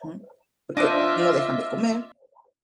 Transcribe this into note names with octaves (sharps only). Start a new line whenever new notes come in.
D4 F4 C5 D#5 E5 D6 F#6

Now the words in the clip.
porque no dejan de comer.